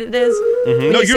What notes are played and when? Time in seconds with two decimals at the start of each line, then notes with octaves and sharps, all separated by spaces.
0.15 B4
0.23 A#4
0.31 G#4
0.42 A#4
0.53 B4
0.65 A#4
0.81 A#4
0.91 B4